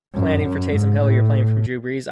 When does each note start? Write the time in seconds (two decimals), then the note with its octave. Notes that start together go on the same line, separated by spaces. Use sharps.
0.14 F#2
0.43 F#2
0.71 G#2
1.01 A2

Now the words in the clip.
planning for Taysom Hill, or you're playing from Drew Brees.